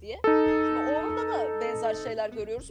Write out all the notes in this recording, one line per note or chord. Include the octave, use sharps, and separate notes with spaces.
D#4 A4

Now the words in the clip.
diye. Şimdi Owen'da da benzer şeyler görüyoruz.